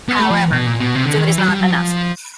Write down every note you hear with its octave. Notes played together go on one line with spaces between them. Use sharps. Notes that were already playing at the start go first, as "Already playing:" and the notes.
B3
A3
F3
B2
A#2
B2
C3
D3
D#3
E3
F#3
G3
F#3
F3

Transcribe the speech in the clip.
However, food is not enough.